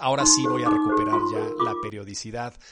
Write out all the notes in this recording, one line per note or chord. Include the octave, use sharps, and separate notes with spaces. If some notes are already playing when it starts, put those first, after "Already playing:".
D#4 C6
G4 C5
D#4 D6
G4 C5
F4 C6
A#4
F4 D6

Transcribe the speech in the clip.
Ahora sí voy a recuperar ya la periodicidad